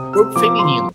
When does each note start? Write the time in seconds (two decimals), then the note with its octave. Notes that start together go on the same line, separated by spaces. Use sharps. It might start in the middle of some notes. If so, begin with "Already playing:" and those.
Already playing: C3 D#6
0.13 E6
0.35 F3 A#3 D6
0.59 C6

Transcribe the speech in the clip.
Corpo feminino.